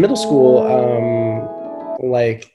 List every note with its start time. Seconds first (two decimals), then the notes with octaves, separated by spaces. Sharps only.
0.01 A2 G#3
0.32 E3 A3
0.61 E3
0.90 E3 E4
1.15 F#3 F#4 G#4
1.35 G#4
1.49 B2 E4
1.58 C#4
1.64 D4
1.79 F#3 E4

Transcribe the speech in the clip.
middle school, um, like